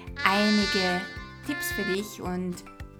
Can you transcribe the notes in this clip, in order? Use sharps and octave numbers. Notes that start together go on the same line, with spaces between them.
D4
F4